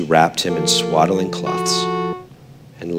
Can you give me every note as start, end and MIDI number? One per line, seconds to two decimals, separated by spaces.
0.49 2.13 53
0.49 1.11 58
0.49 2.13 69
1.46 2.24 66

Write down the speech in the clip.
wrapped him in swaddling cloths and